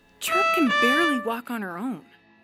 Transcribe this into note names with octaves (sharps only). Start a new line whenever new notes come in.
E5
D5